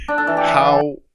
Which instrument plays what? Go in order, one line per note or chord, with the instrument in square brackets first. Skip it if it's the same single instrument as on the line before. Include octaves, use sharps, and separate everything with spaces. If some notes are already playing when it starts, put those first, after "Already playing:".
[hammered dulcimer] D4
A4
E3
G4